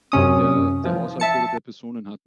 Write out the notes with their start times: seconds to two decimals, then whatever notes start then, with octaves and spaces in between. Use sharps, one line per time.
0.12 F#2 C3 C#4 D#6
0.84 E3 F3
1.20 E5 A5 C#7